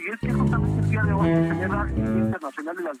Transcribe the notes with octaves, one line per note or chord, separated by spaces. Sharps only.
C#2
G#1
E2
E3
G2
C2
A2